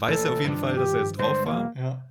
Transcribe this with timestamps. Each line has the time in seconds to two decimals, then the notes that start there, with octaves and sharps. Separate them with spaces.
0.08 A1 A#2 A4
0.47 G2 D#3 F3 D4
0.76 G4
1.19 G2 D3 G#3 C5
1.45 E1 A#3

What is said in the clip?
weiß er auf jeden Fall, dass er jetzt drauf war. Ja.